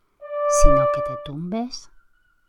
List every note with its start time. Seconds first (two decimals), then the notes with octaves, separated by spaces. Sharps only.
0.23 D5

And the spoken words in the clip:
sino que te tumbes,